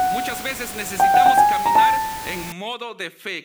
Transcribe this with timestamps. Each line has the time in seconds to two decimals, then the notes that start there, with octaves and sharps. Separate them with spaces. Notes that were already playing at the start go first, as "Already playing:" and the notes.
Already playing: F#5
1.00 G5
1.14 F#5
1.26 G5
1.38 G#5
1.66 A#5
1.75 A5